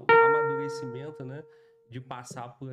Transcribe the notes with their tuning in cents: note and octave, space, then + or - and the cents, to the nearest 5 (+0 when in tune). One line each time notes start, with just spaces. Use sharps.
A#4 -25